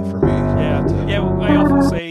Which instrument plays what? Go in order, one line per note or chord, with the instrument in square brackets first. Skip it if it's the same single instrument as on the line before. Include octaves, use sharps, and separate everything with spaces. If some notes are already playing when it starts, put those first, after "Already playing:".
Already playing: [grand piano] F#2 G3
G1
F#2
G1
F#3
[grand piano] F#3 [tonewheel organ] D4
[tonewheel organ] C#4